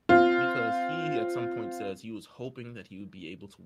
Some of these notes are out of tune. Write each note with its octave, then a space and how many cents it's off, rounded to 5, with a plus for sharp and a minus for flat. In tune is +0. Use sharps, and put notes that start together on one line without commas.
C4 -10 F4 +0